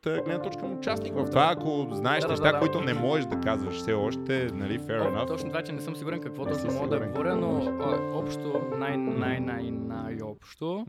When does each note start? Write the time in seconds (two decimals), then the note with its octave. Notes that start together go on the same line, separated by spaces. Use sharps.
0.18 D3 C5
0.29 D4
0.40 F4
0.52 D3
0.64 C4
0.87 G2 A3
1.16 C4
1.22 D3 D4
1.57 D3 F4
1.91 D3 G4
2.17 C5
2.27 G2 A4
2.44 D5
2.61 D3 C5
2.80 A4
2.96 C3 F4
3.31 F2
3.66 F2 A4
4.02 C3
4.36 F2
4.71 D3
5.05 F2 C5
5.40 D3
5.76 D3
6.10 D3
6.46 F2 D5
6.68 C5
6.79 D3
6.91 D5
7.15 F2 A4
7.32 A3
7.49 F2 C4
7.67 C5
7.79 A4
7.85 D3
7.92 C5
8.19 D3
8.54 C3 C5
8.72 A4
8.89 C3 G4
9.07 A3
9.24 F2 G3
9.60 F2
9.94 D3